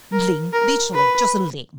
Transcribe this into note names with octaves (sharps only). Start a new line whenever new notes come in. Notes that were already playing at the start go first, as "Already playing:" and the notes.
A#4
A#4
B4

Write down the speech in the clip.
零，literally 就是零。